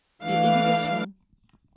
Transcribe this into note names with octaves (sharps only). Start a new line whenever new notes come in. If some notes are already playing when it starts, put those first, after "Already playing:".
E3 A3 D4 F5